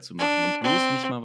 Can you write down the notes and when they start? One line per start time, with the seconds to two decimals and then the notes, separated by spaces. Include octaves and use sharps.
0.18 D4
0.63 C4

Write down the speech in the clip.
zu machen und bloß nicht mal